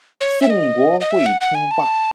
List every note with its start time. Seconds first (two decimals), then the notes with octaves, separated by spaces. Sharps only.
0.21 C#5
0.42 E5
0.50 D#5
1.00 D#5
1.11 E5
1.26 F#5
1.41 F#5
1.55 G#5
1.71 A5